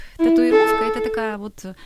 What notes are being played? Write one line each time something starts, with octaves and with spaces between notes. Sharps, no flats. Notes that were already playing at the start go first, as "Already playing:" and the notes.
E4
A4